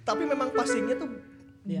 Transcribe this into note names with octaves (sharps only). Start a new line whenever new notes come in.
D4 A4
C#4 A4
B4